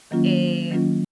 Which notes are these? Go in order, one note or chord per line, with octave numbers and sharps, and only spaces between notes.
D#3 F#3 A#3 C#4 F4
D#3 F#3 A#3 C#4 F4